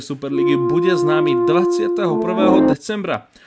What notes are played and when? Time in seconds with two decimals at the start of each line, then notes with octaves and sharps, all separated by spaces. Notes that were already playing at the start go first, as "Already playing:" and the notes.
0.31 F4
2.08 A3
2.38 F3 G3 C4 D#4